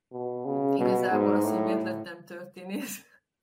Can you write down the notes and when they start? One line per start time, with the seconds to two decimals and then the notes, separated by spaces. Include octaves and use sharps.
0.12 B2
0.45 C#3
0.79 B2
1.11 G#2
1.44 A2